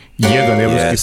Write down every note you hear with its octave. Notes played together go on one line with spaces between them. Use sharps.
F#4 G4 A#4 C#5 F5 F#5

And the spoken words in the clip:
jedan evropski Jest.